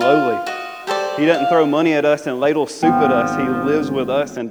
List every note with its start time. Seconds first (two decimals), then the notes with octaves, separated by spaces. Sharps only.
0.01 F4 C6
0.47 F#4 D#5
0.87 G4 A4 C5 D5
1.34 F5
2.83 G#1 F3 A#3 B3 E4 G5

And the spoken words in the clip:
lowly. He doesn't throw money at us and ladle soup at us. He lives with us and